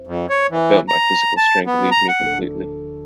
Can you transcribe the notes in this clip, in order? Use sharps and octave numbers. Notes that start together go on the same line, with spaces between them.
F2
C#5
E3
A#5
A5
B3
A#5
F#5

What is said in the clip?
I felt my physical strength leave me completely.